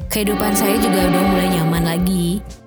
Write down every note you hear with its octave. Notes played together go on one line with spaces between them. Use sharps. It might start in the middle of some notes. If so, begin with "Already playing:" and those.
F#3 A#3 C#4 D4 F#4 G4